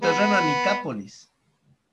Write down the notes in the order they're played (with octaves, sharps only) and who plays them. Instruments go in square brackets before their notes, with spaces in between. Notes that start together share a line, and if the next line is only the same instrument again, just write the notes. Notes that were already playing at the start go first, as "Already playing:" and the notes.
[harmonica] G#3 B3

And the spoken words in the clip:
terreno a Nicápolis.